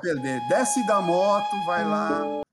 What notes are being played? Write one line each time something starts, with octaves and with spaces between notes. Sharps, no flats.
G#5
G#3
D4 A4 D5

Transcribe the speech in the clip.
perder. Desce da moto, vai lá,